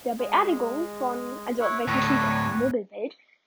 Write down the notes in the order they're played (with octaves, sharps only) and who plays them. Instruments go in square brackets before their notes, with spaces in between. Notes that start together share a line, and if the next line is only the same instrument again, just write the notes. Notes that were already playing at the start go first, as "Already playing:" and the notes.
[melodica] G#3
E4 B4 C#5
[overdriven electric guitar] D2 A2 [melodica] B4 C#5 D5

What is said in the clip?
der Beerdigung von, also welches Lied aus der Mogelwelt